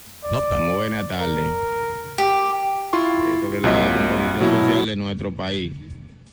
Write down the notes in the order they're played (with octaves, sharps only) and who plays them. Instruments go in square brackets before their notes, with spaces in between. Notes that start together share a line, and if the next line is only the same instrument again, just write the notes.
[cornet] D5
A#4
[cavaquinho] G4
[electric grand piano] E4 F4 C6 C#6
C2 A#2 F#3 D#5 B6
B2 F#3 E4